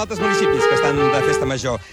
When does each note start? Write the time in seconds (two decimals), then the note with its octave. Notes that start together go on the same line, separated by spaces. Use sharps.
0.19 G4 A4
0.58 G#4 A#4
0.97 G4 A4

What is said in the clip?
altres municipis que estan de festa major.